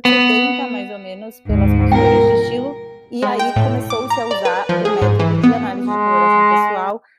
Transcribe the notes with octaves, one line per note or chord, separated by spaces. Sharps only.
B3
D2 G#2
B2 F3 A#4 G5
G#3
G5
A2
D6
A#5
D5
B4
F3
G#4
G#2
E3
B3
G#3